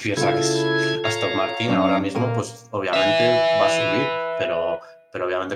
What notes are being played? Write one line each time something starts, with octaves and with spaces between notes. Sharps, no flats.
C#3 E4 F4 A4 G#6
C#5 F5 A#5
F#2 D4 D5
A#2 A#3 A#4
B4 E5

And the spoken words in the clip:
piensa que es Aston Martin ahora mismo, pues obviamente va a subir, pero pero obviamente